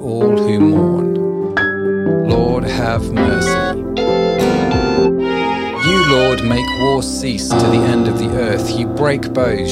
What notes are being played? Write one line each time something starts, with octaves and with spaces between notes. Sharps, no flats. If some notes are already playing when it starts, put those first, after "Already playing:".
G#3
D#3
F3
G#6
E3
E2 A#3 C4 B4 D#5
F#4 F#5
C#5 C#6 B6 C#7
A4 B4 F5
D2 F3 G3 B3 F4 A#4
F#4 G4 A5
G#4 A#4
C#6 F#6
D#5
B5
F#2 A#2